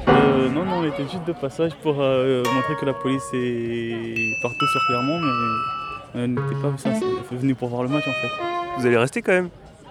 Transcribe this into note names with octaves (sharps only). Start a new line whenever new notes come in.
D#2 G#2 C3 B4 F#5
A#4 C#5
E7
E6
E6
D6
C#3
A3
F#4
D#5
F4